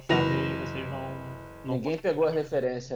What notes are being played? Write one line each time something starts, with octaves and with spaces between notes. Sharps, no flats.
F#1 E3 B4 A#6 F7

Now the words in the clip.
sabe e vocês não. não Ninguém pegou a referência